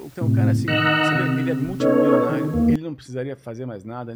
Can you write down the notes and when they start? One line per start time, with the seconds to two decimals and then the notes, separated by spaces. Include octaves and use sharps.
0.21 A2 C3
0.68 D#3 D#5 F#5 A#5 E6 F#6
1.15 C3
1.80 B3 C#4 D#4 A4 C#5
2.29 D#3
2.54 D#2 A#3